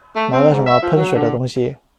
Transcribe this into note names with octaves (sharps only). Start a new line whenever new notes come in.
A3
C4
G#2
E5
F3
F#3
D3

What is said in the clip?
拿个什么喷水的东西